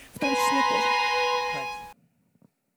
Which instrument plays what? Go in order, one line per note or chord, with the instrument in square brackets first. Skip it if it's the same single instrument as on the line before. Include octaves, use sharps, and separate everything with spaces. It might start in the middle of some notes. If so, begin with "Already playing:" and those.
[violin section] B4 A#5 C6 [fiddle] G#5